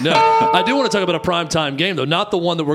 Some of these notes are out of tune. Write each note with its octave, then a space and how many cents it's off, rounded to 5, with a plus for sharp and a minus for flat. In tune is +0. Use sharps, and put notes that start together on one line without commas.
A4 +35 D#5 +0